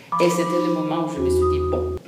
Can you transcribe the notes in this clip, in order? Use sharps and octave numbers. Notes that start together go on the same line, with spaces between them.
F3 B5 D6
D#4 C5
E2 F#4
D#6